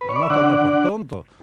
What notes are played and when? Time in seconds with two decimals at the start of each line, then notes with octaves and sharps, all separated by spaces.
0.01 B4
0.09 C#5
0.16 D5
0.23 E5
0.30 D3 D5 F#5
0.53 D3